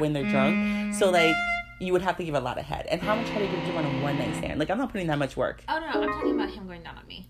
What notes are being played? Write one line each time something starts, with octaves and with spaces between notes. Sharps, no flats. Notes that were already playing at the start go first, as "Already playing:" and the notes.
G#3
F5
E3 C4
D4 E4 G#4 D5 D#5 G#5
B1 C6 D#6 A#6
D4 F4 F#4 A4 B4 C#6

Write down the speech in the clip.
When they're drunk. So like you would have to give a lot of head. And how much head are you gonna give on a one night stand? Like I'm not putting that much work. Oh no, I'm talking about him going down on me.